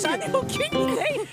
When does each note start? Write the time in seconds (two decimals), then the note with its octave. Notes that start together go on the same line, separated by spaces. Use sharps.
0.05 G5
0.27 D3 F#3
0.42 F2 A2 C3
0.56 D6
0.72 F2 E3 C4 D5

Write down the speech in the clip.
J'en ai aucune idée.